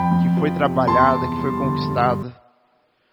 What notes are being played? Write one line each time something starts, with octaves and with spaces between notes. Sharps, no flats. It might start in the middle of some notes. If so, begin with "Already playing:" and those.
Already playing: F2 G5 B5
F2
F3
C3
E2 A5 C6
E2
G3
D3
G2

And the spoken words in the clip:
que foi trabalhada, que foi conquistada.